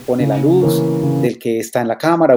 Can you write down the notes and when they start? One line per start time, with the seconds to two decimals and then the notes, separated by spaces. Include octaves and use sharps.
0.20 C#3
0.61 E3 A#3 C#4
1.03 C#3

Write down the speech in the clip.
pone la luz, del que está en la cámara.